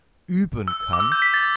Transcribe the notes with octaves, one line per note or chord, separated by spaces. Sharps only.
E6
D6
E6
G6
B6
A6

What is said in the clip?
üben kann